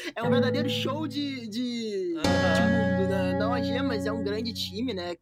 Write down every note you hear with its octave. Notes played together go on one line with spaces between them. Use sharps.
A2 D3 E3 A3 A#3 B4
F#2 B2 C#4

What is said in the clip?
É um verdadeiro show de, de, uh -huh. de mundo, né? Não a mas é um grande time, né?